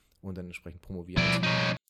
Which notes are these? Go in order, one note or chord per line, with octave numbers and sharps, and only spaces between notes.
B2 F3 G3 E4 D5
C#4 D#4